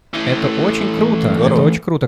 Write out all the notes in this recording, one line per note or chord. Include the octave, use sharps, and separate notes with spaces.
E3 A3